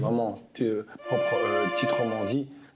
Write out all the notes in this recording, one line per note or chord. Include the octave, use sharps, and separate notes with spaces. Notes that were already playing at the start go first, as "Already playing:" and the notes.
F4 D5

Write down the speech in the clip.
vraiment, euh, propre euh, titrement dit,